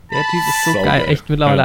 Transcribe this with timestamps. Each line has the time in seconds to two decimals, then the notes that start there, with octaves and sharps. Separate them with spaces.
0.12 A5 B5